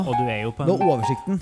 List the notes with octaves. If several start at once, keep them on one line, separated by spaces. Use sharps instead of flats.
F#5 G#5
G5 A5
G#5 A#5